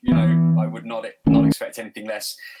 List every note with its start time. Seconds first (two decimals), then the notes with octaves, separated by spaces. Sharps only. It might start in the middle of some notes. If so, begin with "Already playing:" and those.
0.08 E3 B3
1.27 D#3 A3 C#4